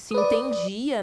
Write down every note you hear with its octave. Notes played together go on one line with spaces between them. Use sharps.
B4 D5 D#6